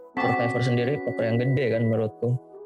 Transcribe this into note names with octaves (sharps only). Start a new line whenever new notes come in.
C4 C#4 F#4 F#5 A5 C#6 D6 B6